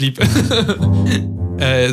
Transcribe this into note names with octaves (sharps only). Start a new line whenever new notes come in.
F2 A2
E2 G2
F2